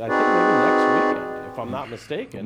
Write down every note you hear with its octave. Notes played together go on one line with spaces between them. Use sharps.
C4 D#4 F#4 G#4 B4 D5